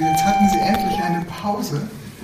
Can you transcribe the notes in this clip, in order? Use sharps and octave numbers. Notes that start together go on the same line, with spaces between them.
G5
G#5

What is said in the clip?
Jetzt hatten Sie endlich eine Pause